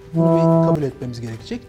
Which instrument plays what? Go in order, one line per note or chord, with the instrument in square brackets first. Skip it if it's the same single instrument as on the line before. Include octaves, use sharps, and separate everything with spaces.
[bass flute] E3